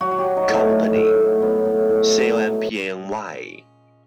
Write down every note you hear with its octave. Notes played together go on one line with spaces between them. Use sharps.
F#3 F#4
F#4
G4
F#3
D#4
A2
A3
F#3
A2
A2
F#3 B3
A2
A2
F#3
F#3